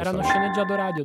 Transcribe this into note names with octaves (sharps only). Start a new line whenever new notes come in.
G5 C6 A6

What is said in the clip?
Era uno sceneggiato radio